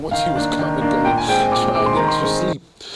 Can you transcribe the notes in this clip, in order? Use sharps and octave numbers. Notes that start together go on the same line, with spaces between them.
D#3 F5
A#3 D4
D#3
A#3 D4
A#2 G5
G#5
G#3 C4 G5
G#5
A#2 D6
G#3 C4 D6
C6
D#3 A#5
C6
G#3 C4